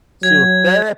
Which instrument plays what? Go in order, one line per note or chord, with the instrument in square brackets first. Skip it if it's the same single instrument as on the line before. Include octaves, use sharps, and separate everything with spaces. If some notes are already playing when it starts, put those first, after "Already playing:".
[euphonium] F#3 [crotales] G#6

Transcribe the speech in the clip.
si ustedes